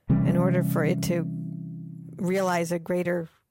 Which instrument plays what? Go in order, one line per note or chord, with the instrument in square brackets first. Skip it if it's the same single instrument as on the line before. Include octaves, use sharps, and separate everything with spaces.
[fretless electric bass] C3 E3 G3 C#4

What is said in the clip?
in order for it to realize a greater